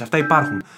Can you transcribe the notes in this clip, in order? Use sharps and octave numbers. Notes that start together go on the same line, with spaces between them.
D4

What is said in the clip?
Αυτά υπάρχουν.